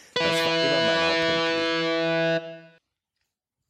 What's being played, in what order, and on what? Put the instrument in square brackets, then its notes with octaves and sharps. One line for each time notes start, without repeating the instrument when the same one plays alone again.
[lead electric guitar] E4 B4